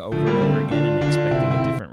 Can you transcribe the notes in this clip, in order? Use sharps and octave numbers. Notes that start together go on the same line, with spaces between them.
D3 F3 A3
G3 A#3
D3 A3 C4
D3 D4 F4
D3 D4 F4
C3 C4 E4
C4 E4
C3